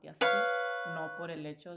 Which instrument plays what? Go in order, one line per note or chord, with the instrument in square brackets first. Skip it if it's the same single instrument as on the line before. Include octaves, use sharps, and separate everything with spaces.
[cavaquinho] B4 C#5 F5